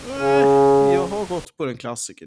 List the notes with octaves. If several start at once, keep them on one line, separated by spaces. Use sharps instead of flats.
C#3